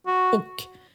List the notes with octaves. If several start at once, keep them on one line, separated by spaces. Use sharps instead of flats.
F#4